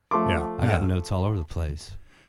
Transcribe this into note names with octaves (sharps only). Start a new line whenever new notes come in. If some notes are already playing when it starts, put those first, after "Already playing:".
F3 A3 C6 D6